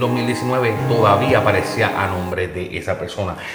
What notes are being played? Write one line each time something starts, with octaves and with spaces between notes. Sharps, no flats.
C4 D#4 G#4
G2 C3 D#3 C#4